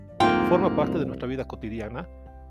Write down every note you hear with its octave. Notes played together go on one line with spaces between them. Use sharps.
C2 F2 G#2 A#3 F4 G5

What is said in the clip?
forma parte de nuestra vida cotidiana